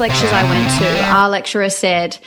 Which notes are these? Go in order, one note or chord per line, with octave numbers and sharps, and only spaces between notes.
C3
G#2
A#2
C3
A#2
C3
E3
G3